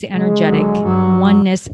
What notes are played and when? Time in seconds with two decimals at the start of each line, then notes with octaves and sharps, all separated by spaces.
0.14 C#3 G#3
0.45 D3 F#3
0.81 G2 F#3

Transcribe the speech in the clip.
the energetic oneness